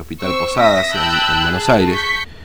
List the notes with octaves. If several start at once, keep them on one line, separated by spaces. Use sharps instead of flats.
C4 C#6 E6
E5 D#6 A#6 B6
G5 A5 B5 E6 F#6 G6
G#4 A5
C#6 G6 B6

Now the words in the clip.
Hospital Posadas, en, Buenos Aires,